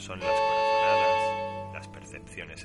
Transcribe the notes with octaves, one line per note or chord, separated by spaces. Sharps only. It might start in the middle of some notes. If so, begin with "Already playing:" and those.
A4 C#5